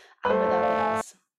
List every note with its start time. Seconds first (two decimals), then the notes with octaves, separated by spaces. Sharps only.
0.25 B4
0.30 A3 A4 C5
0.46 C5 E5
0.62 D5 F5
0.78 E5 G#5